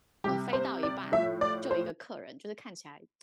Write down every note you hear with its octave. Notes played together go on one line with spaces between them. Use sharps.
C3 G3 G4
C5
D5
A2 F3 E5
D5
C5